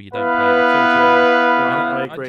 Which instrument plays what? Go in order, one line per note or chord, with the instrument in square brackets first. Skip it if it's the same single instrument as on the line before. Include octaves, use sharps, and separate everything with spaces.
[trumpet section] B3 E4 B4 F5